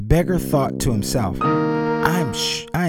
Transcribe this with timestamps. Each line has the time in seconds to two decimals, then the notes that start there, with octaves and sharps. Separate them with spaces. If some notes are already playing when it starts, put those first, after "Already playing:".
0.20 C2
1.41 D#3 A#3 A#4 D#6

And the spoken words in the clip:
beggar thought to himself, I'm sh- I